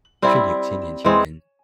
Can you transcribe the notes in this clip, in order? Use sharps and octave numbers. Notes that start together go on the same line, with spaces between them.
G3 C4 E4
E3 G#3 C4